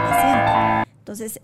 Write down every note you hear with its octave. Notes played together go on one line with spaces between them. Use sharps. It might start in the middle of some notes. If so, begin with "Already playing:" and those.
Already playing: A1 B5
A1 F5
G5
A1
A5
A2